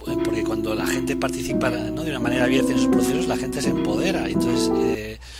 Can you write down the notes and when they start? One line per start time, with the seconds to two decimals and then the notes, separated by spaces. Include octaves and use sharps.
0.07 C#3 F3 E4
0.77 C3 F3
1.49 A#2 F#3 D#4
2.20 C3 E3 D4
2.38 C4
2.57 B3
2.74 C4
2.92 B2 F#3 F#4
3.64 C3 D#3 F#3 E4
4.34 B2 F#3 E4
4.53 A4
4.71 G4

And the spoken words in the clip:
porque cuando la gente participa ¿no? de una manera abierta en esos procesos, la gente se empodera. Entonces, eh,